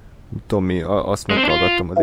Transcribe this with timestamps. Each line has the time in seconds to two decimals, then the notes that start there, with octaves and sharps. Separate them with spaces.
1.30 G#3
1.37 C4
1.43 D4
1.50 F4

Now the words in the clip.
Tommy, azt meghallgattam, az, oh.